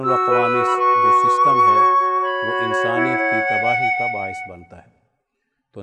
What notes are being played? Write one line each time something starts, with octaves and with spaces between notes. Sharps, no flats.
F#4 E6
B4
E6
F#4
B5
B4 C#6
F#4
B4
F#4
C#5
F#4
C#5 B5
F#4
C#5
E4 F#5
C#5